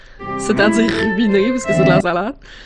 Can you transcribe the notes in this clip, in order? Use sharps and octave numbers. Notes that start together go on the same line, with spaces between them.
C3 G3 C4 G4
E4
A4
C5
E2 D3 G3 C4 E5